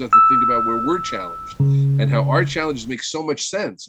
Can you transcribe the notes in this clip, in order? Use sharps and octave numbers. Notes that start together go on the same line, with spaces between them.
E6
C#3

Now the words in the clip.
have to think about where we're challenged and how our challenges make so much sense.